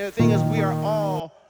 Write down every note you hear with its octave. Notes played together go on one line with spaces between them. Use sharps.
A#2 D#3
D#3